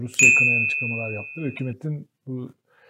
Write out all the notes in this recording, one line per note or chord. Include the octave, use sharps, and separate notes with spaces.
D#7 E7